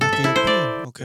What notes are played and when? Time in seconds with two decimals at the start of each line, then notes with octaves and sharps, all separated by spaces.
0.01 A4
0.13 E5
0.24 E4
0.36 C5
0.47 D5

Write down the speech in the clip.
macht DOP. Okay,